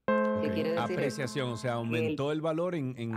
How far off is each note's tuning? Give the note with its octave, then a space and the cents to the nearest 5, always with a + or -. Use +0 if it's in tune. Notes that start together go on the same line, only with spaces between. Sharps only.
A3 -40 C5 +0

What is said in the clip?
¿Qué quiere decir? Apreciación, o sea, aumentó el, valor en,